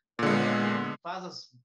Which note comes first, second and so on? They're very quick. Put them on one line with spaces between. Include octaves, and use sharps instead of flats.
A#2 D3 G#3 B3